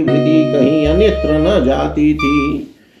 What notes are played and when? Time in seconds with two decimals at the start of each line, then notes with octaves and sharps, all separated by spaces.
0.08 C#3 B3 F#4 D#5
0.85 C#2
2.19 D6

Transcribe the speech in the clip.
वृत्ति कहीं अन्यत्र न जाती थी।